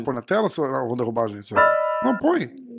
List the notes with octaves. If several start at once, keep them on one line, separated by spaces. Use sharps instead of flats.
D5 D#5 B5 E6 F6 A6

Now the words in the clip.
pôr na tela ou vão derrubar a gente, será? Não, põe.